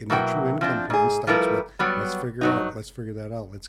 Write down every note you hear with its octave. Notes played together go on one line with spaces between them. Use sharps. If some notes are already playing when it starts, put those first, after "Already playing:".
B2 F#3 A#3 E4 C5 G5
F3 C4 D4
G#2 G#4
F3 G3 A3 E4 A#4 B4
F#3 G3 B3
G2 F#3 D#4